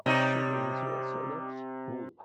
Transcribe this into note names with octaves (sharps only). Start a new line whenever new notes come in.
C3 G3 C#4 D#4